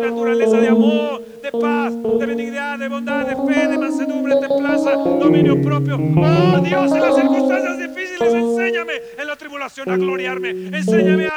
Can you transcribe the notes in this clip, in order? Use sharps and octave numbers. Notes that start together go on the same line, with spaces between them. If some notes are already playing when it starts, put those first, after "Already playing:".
Already playing: A#3
A3
A#3
A3
A#3
A3
A#3
C#4
C4
C4
C#4
D#4
D#4
C#4
C#4
D#4
C#4
F3
D#3
C#3
D#3
F3
F#3
C#4
C#4
D#4
C4
C#4
A#3
F#3
A3
F#3